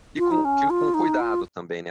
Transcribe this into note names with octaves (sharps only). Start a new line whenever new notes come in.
F4
D#4
C#4
F4
D#4
F4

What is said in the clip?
E com, com cuidado também, né?